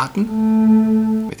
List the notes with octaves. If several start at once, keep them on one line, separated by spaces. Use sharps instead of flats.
A3